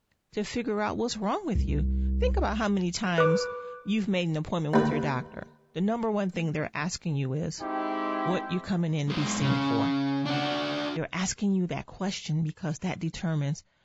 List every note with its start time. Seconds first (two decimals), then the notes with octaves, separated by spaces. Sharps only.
1.55 C2
3.18 B4 D6
4.74 D#2 B4
7.60 G#3 C4 D#4 E4 G4
9.08 B1 G#3
9.42 C#3
10.26 D4 F#4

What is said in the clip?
to figure out what's wrong with you. Think about how many times you've made an appointment with your doctor. The number one thing they're asking you is what you're coming in to be seen for. They're asking you that question because that determines